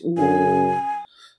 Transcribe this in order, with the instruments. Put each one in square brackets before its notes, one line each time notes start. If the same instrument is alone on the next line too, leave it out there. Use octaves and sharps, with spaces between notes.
[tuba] F#2 [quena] G#5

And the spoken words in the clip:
O...